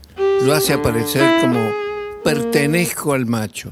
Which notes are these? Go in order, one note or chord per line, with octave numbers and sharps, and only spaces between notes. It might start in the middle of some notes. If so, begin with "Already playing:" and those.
G4
D3
E4
G#4
A#3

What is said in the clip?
lo hace aparecer como pertenezco al macho.